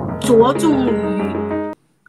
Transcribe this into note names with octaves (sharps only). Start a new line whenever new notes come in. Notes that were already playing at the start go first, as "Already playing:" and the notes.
F1
C#3
C#3
G#3
F1
G#3
D#4
F#2
G#3
D#4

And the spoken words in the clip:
着重于